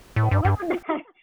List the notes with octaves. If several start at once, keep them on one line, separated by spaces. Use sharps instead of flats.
A2
G2
G2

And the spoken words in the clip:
ya apa udah